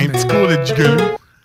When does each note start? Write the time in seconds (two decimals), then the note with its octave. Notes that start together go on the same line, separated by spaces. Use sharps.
0.14 F#4
0.29 E3
0.69 A3
0.84 A#3
0.98 G#4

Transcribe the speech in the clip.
Un mais petit cours de gigolou.